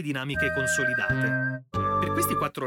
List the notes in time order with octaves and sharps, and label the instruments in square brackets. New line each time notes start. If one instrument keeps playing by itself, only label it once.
[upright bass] E2 [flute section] D#5 G6
[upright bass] C3
[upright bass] G1 G2 [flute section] A4 C#5 D6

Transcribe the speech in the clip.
dinamiche consolidate. Per questi quattro